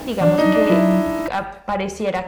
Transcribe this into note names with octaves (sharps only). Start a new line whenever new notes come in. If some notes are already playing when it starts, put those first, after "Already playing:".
E3 D4
D#4
F#3
D4
F#3 E4